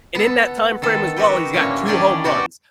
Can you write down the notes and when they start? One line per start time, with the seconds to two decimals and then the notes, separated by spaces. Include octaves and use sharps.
0.15 B3 A4
0.82 D#3 B3 A4
1.16 D#4 F#4 G4 B4 G5
1.54 A2 D3 A#3 C#4 C#5
1.86 D#3 C#4 D4 G4 D5
2.24 B3 F#4 G4 D5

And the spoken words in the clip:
And in that time frame as well, he's got two home runs.